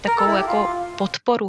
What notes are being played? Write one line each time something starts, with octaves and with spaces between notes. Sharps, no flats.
A#4
A4
E4
G4
F4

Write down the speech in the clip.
takovou jako podporu